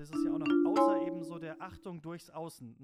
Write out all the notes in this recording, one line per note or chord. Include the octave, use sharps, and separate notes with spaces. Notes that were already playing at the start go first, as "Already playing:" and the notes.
D4 E4
D4 F4
E4 C#5 G#5 C6